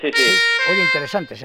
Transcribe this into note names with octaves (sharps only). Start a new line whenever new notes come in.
A#4
C5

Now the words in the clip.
sí, sí, Oye, interesantes.